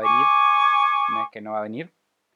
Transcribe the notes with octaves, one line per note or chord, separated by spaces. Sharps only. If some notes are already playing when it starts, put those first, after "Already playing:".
G#5 C#6 D6